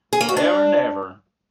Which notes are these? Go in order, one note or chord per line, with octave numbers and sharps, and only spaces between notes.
G#4
A#3
F#4
D4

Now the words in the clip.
forever and ever.